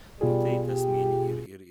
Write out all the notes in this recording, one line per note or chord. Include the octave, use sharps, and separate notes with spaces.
B2 G3 F4 G#4
G4